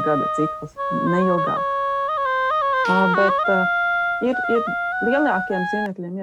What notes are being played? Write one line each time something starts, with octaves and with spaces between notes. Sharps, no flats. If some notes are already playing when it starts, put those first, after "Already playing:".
Already playing: D#5
C#5
C5
C#5
C#5
D#5
C#5
D#5
C#5
C5
D#5
C#5
C5
A#4
F#4
C#5
D#5
F5
F#5
F5
D#5
F5
F#5
G#5